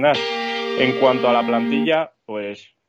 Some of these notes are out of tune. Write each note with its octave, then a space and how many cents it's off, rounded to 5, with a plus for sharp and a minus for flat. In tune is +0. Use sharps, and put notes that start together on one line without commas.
A#3 +0 G4 +25